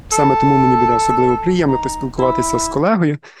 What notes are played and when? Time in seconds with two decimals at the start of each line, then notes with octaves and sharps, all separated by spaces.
0.12 A4
1.68 D#4
2.18 E4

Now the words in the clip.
Саме тому мені буде особливо приємно поспілкуватися з колегою,